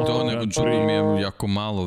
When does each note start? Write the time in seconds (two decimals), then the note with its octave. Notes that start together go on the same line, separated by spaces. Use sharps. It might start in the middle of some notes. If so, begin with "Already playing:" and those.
Already playing: D#3
0.56 D#3